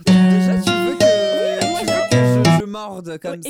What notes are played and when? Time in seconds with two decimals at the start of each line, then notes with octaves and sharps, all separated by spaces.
0.07 F#3
0.67 F4
1.00 D#5
1.61 F5
1.88 E5
2.11 B2
2.45 E3